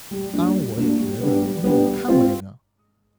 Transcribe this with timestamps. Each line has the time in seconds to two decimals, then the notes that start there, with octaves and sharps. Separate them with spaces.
0.11 G3
0.33 A#3 D4 F#4
0.55 G3
0.77 A#3 D4 F#4
0.99 G3
1.20 B3 D4 G4
1.42 G3
1.64 B3 D4 G4
1.86 G3
2.08 C4 F4